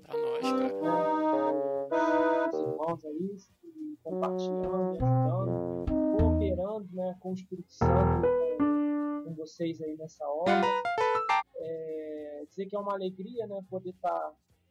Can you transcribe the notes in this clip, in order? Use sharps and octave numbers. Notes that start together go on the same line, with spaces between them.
A#4
G2 C4
D#4
C#3
D#4 E4 B4
D#2
F#3
F3
B2 C4
F2
C4 D#4
E2
E1
B4
D4
G3 F4 F5 F#5
B4 A#5
F5
A4 B4
E6
G5 A5 A#5 D6 C7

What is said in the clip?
Pra nós, cara. Né, os, os irmãos aí, e compartilhando e ajudando, cooperando né, com o Espírito Santo e com, com vocês aí nessa obra. É, dizer que é uma alegria né, poder estar tá